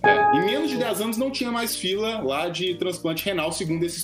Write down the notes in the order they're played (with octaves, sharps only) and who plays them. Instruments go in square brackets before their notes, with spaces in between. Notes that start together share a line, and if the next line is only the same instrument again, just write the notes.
[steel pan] G#4 G#5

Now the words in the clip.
É. Em menos de 10 anos não tinha mais fila lá de transplante renal, segundo esses